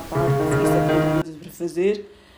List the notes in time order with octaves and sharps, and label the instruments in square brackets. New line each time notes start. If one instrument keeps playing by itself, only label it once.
[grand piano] C#3
C#3
D#3
C#3
D#3
D#3